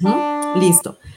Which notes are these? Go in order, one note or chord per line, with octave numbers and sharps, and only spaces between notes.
D4